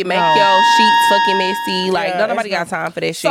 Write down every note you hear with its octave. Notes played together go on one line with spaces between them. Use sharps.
A#5 G#6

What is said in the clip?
It make No. your sheets fucking messy. Like Yeah, nobody got time for that shit.